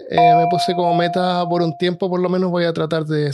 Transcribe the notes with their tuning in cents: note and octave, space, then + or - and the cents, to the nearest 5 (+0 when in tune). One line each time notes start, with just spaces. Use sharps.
F5 +0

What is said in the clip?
Eh, me puse como meta por un tiempo, por lo menos voy a tratar de